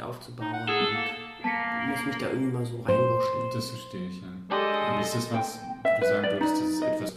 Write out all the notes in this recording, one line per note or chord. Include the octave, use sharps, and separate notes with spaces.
D#4
F#5
G#4 A4
A#3
A#3 A5 B6 C#7
C5
G#3 D4 G4 A4 D#5
G5
E5
B4
D5
D#4
D#5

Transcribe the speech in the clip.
aufzubauen und muss mich da irgendwie mal so reinwurschteln. Das verstehe ich, ja. Und ist das was, wo du sagen würdest, das ist etwas,